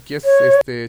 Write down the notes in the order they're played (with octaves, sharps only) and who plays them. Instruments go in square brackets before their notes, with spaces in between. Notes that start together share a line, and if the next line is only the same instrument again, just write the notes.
[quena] C#5